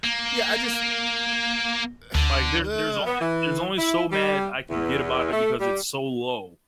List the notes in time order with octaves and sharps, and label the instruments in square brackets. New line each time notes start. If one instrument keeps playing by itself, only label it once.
[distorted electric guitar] A#3
[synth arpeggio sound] D2 [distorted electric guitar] D3
[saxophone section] B3
E3
E4
G3
E2
A3
G3